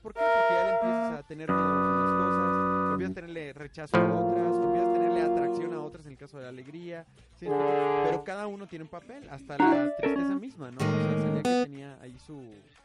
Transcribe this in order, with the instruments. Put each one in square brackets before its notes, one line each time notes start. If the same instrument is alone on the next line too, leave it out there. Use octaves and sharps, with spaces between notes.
[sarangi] A#4 [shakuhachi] E5
[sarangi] A#3
[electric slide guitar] F#2 [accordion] B4 D5 D#6
[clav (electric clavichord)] A2 F3 [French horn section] F#3 A#3 F4
[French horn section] D3 G#4
[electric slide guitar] D4 [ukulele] E4 F#4 A#5
[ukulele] D5 E5
[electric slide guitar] C#4 A4 A#4
C#4
[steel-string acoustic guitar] A2 D#3 G#3 A#3
B3